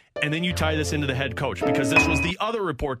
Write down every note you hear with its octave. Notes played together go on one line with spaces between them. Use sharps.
D5
F2
C#4 D#4 A4 D#5 F5
D#2 B5 D#7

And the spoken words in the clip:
And then you tie this into the head coach because this was the other report